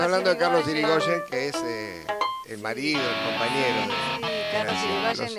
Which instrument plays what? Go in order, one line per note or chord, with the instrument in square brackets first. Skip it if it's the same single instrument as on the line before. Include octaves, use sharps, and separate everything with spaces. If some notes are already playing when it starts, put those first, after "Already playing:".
[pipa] C3
D4
A3
D5
B3
E4
G#3
C6
[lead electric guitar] C#4 E4
A3 F#4
A#3 C4
E3 D#5
F#3 C#4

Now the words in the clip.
hablando de Carlos Irigoyen. Que es eh, el marido, el compañero Sí, de, sí, Carlos Irigoyen,